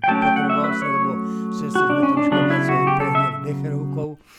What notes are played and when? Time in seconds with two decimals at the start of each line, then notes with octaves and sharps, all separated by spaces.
0.04 G5
0.08 F#3 A3 C#4 A5
0.22 G5
0.36 F#5
0.50 E5
0.64 B4
0.82 C#5
1.75 F#4
1.90 D4
2.03 C#4
2.17 D4
2.31 C#3 F#3 B3 D4
2.50 E4
2.69 F#4
2.87 G4
3.00 A4
3.15 E5